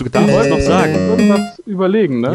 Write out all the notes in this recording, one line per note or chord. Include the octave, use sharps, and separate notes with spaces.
G#3
C#3
C#3
F#2
D#3
F#2
G#3
F5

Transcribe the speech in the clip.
Du Wir darfst es noch sagen. uns irgendwas überlegen, ne?